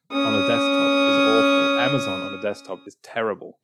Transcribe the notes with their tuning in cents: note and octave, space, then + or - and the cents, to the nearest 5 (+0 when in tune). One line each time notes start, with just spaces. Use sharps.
C#4 +10 D#6 +0